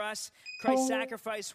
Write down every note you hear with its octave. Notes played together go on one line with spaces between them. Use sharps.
D#7
C4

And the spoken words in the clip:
us. Christ's sacrifice